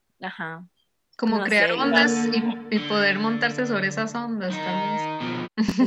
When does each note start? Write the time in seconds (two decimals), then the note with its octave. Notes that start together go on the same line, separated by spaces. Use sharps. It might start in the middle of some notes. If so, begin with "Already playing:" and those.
1.76 D3 A#3
2.77 D3
4.50 D#3 D#4
5.20 B2 F3